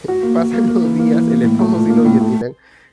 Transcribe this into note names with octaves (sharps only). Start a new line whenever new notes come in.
F#4
A#3
F#4
A#3
A#3
E3
A#3
E3
A#3
A2
A3
A#2
A#3
A2
A3